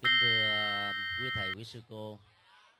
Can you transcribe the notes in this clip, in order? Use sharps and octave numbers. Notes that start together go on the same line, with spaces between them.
E6 G6 A#6 C7 G7